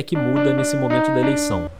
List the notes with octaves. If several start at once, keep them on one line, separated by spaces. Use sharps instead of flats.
D4
D4
D4
D#4
D4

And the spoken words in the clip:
é que muda nesse momento da eleição.